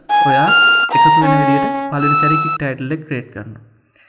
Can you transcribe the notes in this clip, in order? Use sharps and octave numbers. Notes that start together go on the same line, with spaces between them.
G#5
F6
A#5
C#4
E6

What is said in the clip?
ඔයා එකතු වෙන විදිට පලිනි සැරිකික් ටයිටල්ල ක්‍රේට් කරනවා.